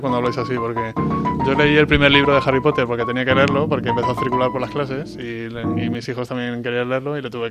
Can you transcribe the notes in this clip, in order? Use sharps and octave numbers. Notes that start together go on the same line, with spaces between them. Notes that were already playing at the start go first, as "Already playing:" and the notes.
Already playing: G2 E3
B5
C6
C#6
C6
B5
D#2 C#3 F#3 A3 C6
C#6
B5
A#5
A#5
B5
B5
C6
B5
C6
C#6
A#1 G#2 F3 A3 C6
C6
A#5
B5
C6
B5
A1 G#2 F3 A#3 C#6